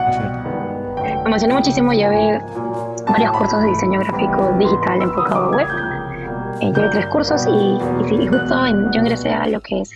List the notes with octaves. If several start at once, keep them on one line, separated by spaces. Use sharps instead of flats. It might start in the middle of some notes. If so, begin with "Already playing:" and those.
Already playing: C2 B2 G3 F#5
G2 D#3 G#3 B3
F#2 D3 F#3 A3 G5
C#2 C#3 F3 A3
G#2 F3 A#3 G#5
A#2 F#3 A#3
A2 F#3 A3 A5
B5
G#2 E3 A3
C2 C3 E3 G3 B3
G#2 E3 G#3 B3 C6
B5
E6
D2 C#3 E3 G3 A#3 D#6
D6
G#6
C#2 C3 F3 A#3 G6
B2 G3 A#3
G2 D3 F#3 A#3 G6
B2 G3 B3
E2 B2 F#3 A#3
E2 B2 G#3 F#6
C2 B2 G#3 B3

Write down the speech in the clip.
Es cierto. Me emocioné muchísimo, llevé varios cursos de diseño gráfico digital enfocado a web. Eh, llevé tres cursos y, y sí, justo en, yo ingresé a lo que es